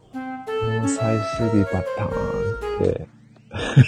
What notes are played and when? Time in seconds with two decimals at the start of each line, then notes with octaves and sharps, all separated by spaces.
0.14 C4
0.47 A4
0.82 C#4
0.97 E5
1.41 A#4
1.66 C#5
1.85 C5
2.10 A#4
2.62 G#4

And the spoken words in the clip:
もう最終日パターンって、